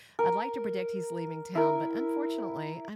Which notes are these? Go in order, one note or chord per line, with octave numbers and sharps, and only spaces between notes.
A#4
E4 A#4